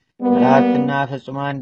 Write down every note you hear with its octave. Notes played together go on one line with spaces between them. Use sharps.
G3 A#3 B3